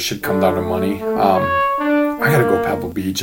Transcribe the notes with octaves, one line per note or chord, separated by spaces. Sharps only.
D3
A3
A3
C#5
D4
A#3